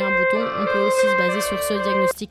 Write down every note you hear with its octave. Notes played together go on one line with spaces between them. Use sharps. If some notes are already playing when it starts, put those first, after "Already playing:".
Already playing: C5
A#2 F3 A3 D5
C5
C5
A#2 A3 D5
C5